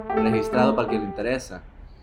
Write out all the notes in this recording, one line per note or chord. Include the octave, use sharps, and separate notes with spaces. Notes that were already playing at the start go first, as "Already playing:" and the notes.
Already playing: A3
G4
A4
G4
A4
A4
A#4
G4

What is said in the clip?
registrado para quien le interesa.